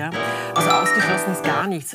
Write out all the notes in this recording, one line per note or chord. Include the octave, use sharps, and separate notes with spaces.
A#2 G3 B3 E4 A#4
E3 B3 D4 G4 D6
E6
A#6
E3 B3 D4 G4 G6
A#2 G3 A#3 D4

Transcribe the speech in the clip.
Ja? Also ausgeschlossen ist gar nichts.